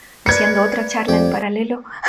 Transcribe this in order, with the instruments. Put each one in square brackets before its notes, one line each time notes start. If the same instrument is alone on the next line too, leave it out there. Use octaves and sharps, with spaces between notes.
[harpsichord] A#4 B4 D5 [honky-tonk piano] G#6 C#7
[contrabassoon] F2 [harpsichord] G4 D5